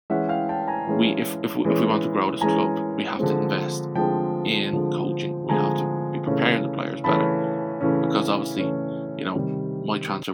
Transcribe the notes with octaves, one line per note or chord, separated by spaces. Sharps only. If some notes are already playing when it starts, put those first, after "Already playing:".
E3 G#3 C#4 E5 F#5
F5 G5
G5 A5
G#5 A#5
E3 G#3 C#4
E3 G#3 C#4
E3 G#3 C#4 G#5 A#5
D3 F3 G#3 C4
D3 F3 G#3 C4 G5 A5
D3 F3 G#3 C4
D3 F3 G#3 C4 G#5 A#5
C#3 E3 A3 C#4
C#3 E3 A3 C#4 A5 B5
C#3 E3 A3 C#4
C#3 E3 A3 C#4
C3 D#3 G3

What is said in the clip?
we if if we, if we want to grow this club, we have to invest in coaching. We have to be preparing the players better because obviously, you know, my transfer